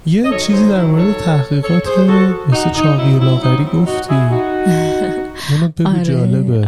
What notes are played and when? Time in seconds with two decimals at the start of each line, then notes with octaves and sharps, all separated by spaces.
0.24 D#5
0.30 G#2 D#3 F#3 A4 C#5
0.53 G#4 C5
0.75 E4
0.97 A4 C#5
1.64 A4 C#5
1.86 G#4 C5
2.09 F#4 A4
2.53 D#4 F#4
2.75 D#4
2.97 G#2 F#3 C4 D#4 E4
3.19 E4
3.42 D#4
3.64 E4
3.86 D#4 F#4
4.08 E4 G#4
4.31 D#4 F#4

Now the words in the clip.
یه چیزی در مورد تحقیقات واسه چاقی و لاغری گفتی. اونو بگو جالبه.